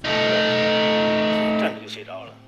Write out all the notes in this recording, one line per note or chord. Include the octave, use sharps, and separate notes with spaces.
A3 D#4